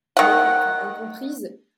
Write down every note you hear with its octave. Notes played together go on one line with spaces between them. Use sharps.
D#3 F#5